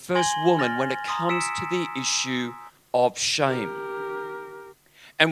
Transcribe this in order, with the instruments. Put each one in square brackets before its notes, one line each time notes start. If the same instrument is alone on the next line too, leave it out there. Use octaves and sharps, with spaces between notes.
[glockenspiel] G#5 C6 G#6 A#6 F#7 G7
F6 A6 A#6 F7
A#5 C6 D#6
E6 B6 C#7 D7 E7
[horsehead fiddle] G4 A#4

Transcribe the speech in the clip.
first woman when it comes to the issue of shame. And